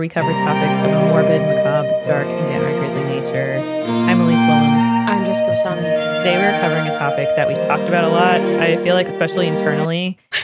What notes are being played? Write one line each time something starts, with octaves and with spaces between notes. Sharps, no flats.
C3 G3 A#3 A#5
G5
D#5
D#5
C3 F3 A#3 C5
A#4
G4
D#5
D#4
A#2 A#3 F4
G5
A#5
D#5
D#3 A#3 D#5
F5
G5
F5
D#5
D#3 G3 A#3 C5
A#4
F4
G4
D#3 G3 A#3